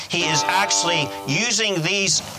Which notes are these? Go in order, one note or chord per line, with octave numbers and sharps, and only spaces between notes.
G2